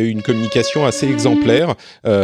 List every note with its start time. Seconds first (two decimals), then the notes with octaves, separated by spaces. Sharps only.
0.14 C#5
0.90 D4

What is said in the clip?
eu une communication assez exemplaire